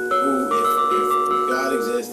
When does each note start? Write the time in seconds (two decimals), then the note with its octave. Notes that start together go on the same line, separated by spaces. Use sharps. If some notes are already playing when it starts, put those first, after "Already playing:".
Already playing: F#4 F#6
0.11 C#5 E6
0.51 A#4 D6
0.65 E6
0.78 D6
0.91 F#4 E6
1.11 D6
1.31 F#4 E6
1.51 F#6
1.71 A#4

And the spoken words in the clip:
who, if, if God exists,